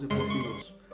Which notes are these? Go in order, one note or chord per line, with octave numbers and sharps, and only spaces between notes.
F#2 C#3 G#3 C6
C6
C#6
C6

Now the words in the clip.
deportivos.